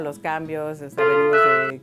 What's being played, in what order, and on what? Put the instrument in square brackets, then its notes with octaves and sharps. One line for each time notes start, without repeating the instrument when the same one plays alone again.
[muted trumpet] F4 [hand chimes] A4
[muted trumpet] E5 [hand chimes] F#6